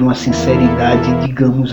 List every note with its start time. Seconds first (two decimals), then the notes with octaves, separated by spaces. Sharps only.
0.14 E2 E3 A#3 E4
0.45 A4
0.77 A4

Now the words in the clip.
uma sinceridade, digamos